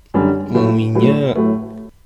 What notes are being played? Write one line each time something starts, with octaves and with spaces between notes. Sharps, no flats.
F#2 D3 G3
A2 F#3 A3
A2 F#3 A3
A2 F#3 A3